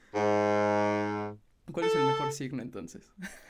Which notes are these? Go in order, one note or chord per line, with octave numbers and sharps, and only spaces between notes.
G#2
A4